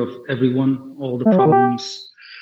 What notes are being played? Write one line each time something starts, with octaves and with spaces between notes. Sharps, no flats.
A3
F#3
G4
D#3
G4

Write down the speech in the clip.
of everyone, all the problems.